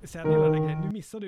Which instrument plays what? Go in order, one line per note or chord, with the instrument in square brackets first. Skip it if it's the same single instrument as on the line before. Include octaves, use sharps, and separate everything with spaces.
[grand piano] D#3 [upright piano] A#4